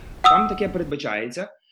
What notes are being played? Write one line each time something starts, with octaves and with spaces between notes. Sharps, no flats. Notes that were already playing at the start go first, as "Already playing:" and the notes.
F#5 D#6 E6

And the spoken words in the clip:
Там таке передбачається,